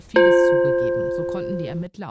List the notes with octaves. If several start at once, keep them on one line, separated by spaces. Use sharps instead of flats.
F4 C5